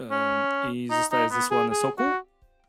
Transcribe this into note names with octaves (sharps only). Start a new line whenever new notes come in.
C#4
D#4
D#4
B3
G#4
G#4
F#4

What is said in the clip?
I zostaje zesłany soku,